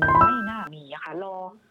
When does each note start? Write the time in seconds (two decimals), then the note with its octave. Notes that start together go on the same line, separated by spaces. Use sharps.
0.02 G6
0.08 C6
0.15 B5
0.21 E6